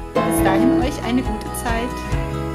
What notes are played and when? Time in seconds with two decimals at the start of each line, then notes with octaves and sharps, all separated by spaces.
0.15 G2 E3 A3 E4 C5
0.46 D5